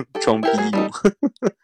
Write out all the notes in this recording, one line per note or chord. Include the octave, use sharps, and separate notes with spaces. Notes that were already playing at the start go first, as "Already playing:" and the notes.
G4 A4
E4 G4 A#4
F#3 A#3 F#4 G#4
G3 A3 D#4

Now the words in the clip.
装逼用。